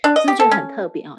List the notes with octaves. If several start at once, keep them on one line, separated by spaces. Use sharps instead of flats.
D4
D#5
G4
A4
C#4